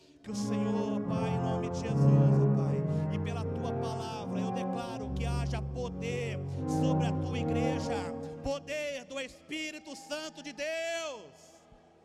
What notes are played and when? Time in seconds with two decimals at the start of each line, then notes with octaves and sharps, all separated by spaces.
0.25 A#2 G#3 C#4
1.04 F2 C3 F3
1.82 D#2 C#3 F3 G#3
2.60 F#2 D#3 G#3
3.38 C3 F3 A#3
4.17 A#2 F#3 C4
4.94 C#2 C3 F#3
5.74 F#2 C#3 F#3
6.51 F#2 D#3 F#3 C4
7.29 F2 D#3 A#3 C#4